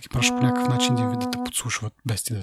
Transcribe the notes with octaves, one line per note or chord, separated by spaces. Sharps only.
B3